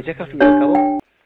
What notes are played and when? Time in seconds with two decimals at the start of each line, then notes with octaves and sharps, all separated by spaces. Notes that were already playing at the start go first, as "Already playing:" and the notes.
0.41 D4 G4 C#5
0.75 G5